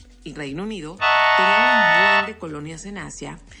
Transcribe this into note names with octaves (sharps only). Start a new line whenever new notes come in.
D#5 E5 F#5 A5 A#5 C#6